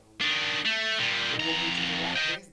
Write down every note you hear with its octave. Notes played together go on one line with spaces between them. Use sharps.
D#3 D4
A3
A#2 G3
F2 A#5
D#5 G5